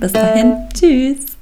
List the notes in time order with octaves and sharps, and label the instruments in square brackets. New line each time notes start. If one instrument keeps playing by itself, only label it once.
[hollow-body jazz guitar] A3